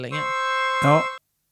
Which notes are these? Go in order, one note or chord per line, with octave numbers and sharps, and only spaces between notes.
C5 C#6 E6